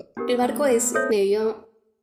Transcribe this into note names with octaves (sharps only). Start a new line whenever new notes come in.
B3 D4 G4 A#4
A3
B3
C4 A4 C#5 E5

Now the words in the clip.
El barco es medio